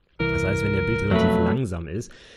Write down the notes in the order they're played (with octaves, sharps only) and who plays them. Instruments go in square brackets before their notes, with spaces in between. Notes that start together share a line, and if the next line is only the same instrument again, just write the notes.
[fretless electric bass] C2 E3 [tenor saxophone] A#4
[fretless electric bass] F2 B2 [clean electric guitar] F#3 B4 [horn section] A3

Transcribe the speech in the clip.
Das heißt, wenn der Bild relativ langsam ist,